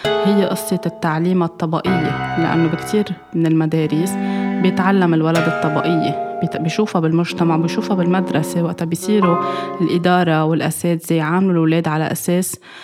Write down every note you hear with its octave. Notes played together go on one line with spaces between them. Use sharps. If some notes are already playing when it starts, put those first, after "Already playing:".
A3 G#4 F#5
C2 F#5
G3 B3
C#3 G3 A#3 D#5 F5
F2 F#3
F#3
C#3 G3 F4 C6 D#6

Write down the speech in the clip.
هي قصة التعليم الطبقية. لأنه بكتير من المدارس بيتعلم الولد الطبقية بيشوفها بالمجتمع بيشوفها بالمدرسة وقتها بيصيروا الإدارة والأساتذة يعاملوا الأولاد على أساس